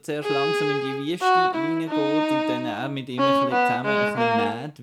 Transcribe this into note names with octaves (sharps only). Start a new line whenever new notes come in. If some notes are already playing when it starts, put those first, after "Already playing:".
G#4
F#4
E4
D#4
C#4
B3
G#3
A#3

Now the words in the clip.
zuerst langsam in die Wüste reingeht und dann auch mit ihm ein bisschen zusammen ein bisschen mad